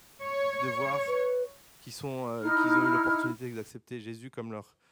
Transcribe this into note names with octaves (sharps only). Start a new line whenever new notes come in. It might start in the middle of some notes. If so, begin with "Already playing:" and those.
C#5
B4
D#4 E4 F6